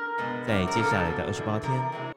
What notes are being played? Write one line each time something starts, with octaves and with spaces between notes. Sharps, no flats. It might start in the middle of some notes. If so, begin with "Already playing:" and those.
Already playing: A#4
B2 G#3 B3
F#2 D#3 G3 C4
A#4
C#3 F3 A#3 A4
A4
E2 B2 G3
F2 C3 E3
E2 C3 A#4
C3 E3 G#3 C4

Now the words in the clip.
在接下来的二十八天。